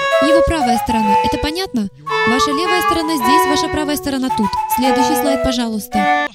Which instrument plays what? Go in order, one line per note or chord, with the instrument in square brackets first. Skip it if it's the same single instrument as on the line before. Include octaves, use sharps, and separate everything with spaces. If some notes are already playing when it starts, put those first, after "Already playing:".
Already playing: [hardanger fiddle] C#5
[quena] E5
C#5
F#5
G#5
A5
[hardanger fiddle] B4
[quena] C#6
[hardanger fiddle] A4 [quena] B5
[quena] C#6
D6
C#6
[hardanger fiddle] G#4 [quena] C#6
[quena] D6
B5
[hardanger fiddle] F#4 [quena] B5
[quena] A5
B5
A5
A5
[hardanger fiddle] B3 [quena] G#5
[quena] A5
G#5
E5
[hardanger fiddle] D4 [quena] F#5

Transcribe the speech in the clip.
его правая сторона. Это понятно? Ваша левая сторона здесь, ваша правая сторона тут. Следующий слайд, пожалуйста.